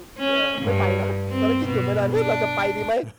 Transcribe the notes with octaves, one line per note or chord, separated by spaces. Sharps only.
C#4
G2
C4
B2
D4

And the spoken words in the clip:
เอ่อไม่ไปนะตอนนั้นคิดอยู่ไม่นานเฮ้ยเราจะไปดีไหม